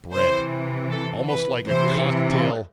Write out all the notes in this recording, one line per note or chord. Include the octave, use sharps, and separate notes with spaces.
C3 E3 C5
A4
B4
C3 E3 C5